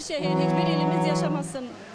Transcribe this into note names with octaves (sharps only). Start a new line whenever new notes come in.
E3 F#3